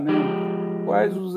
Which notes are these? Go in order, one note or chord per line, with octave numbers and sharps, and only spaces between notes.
F3 G#3 G4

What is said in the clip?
né, quais os